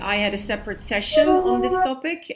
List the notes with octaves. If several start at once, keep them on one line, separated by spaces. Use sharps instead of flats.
D#5
F#4
F#4
F#4
F#4